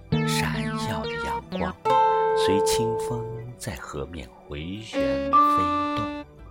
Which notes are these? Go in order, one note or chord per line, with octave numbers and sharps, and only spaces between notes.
D#3 A#3 A4
A3
A#4
F#3
A4 C5
C#4
D4 D6